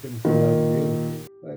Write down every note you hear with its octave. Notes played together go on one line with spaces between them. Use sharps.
A#2 D#3